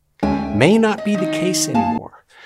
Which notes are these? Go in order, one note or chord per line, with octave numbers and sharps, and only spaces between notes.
D2 G#3 C#4 E5 G5 G#5
D#5
D#3 D#4
A#3 F5 G#5 A5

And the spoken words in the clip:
may not be the case anymore.